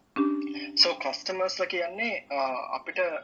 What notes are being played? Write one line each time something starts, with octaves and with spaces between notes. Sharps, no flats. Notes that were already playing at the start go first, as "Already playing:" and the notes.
C#4 D4 G4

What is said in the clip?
සෝ කස්ටමර්ස්ලා කියන්නේ අපිට